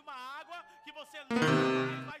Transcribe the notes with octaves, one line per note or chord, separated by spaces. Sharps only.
A#3
B3
D#3
C3